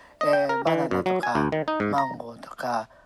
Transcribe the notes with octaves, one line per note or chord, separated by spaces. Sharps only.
D#5
G5
A#4
E3
F#2
F#3
G#5
D2
D#3
D#4
G#2
A#5